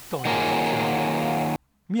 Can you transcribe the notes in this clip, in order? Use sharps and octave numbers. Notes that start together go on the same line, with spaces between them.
F#5
D#3 F#3 A#3 F4 G#4 G#5
F#5
F5
F#5
F#5
F5